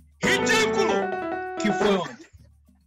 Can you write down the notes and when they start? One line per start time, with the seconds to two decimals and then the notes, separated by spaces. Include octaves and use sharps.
0.23 E2 C3 F#3 B3 B4
0.39 A4
0.43 B3 B4
0.62 A3 A4
0.76 A3 A4
0.89 G3 G4
1.02 F#4
1.12 F#4
1.22 E4
1.32 F#4
1.57 E4
1.70 F#4
1.81 F#3 G3 A3 G4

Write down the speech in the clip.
ridículo que foi ontem.